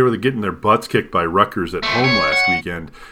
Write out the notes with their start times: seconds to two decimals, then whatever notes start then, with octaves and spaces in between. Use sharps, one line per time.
1.83 F3 A3
2.04 C#5
2.32 F#5